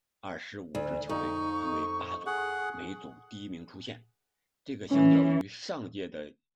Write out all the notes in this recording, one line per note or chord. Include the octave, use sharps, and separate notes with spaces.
D2
F2 D#4 C#6
G#4 F#5
E3 C#4